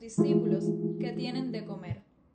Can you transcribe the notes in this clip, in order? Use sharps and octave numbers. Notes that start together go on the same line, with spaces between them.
E3 G#3 A3 E4 F4 G#4